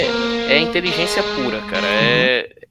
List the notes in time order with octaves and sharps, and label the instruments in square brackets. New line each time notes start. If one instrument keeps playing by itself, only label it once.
[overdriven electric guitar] C4
A#3
A#3
G#3
G#3